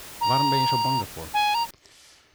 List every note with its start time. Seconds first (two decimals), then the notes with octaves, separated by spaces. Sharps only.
0.21 A#5
1.34 G#5
1.55 A#5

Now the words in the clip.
Waarom ben je zo bang daarvoor?